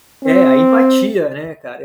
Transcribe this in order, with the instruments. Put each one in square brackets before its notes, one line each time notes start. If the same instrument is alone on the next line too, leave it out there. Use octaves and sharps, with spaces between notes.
[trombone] C4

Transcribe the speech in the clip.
É, a empatia, né, cara?